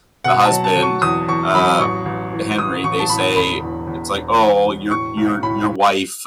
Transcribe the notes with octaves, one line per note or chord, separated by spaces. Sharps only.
B2 F#5
A5
F#3
A5
F#3
C#6
E2 D#6
E2 C#6
F#3 B5
A1 C#6
A1
E3
E3 D#6
A1 C#6
A5
A2 B5
E1 B5
E2
E2
E1
E1
E1
A2 C#6
B1
A2 B5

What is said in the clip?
the husband uh henry they say it's like oh your your your wife